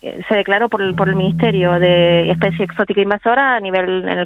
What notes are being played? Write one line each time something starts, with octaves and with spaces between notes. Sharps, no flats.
B1 E2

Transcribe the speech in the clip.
se declaró por el, por el Ministerio de Especie Exótica Invasora a nivel en el